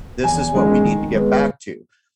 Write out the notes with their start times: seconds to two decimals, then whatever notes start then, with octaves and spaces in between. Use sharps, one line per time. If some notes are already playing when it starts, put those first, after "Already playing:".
0.24 E2 G#5
0.55 D#3 G#3 C#4
0.85 D#3
1.14 G#3 B3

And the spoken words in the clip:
This is what we need to get back to.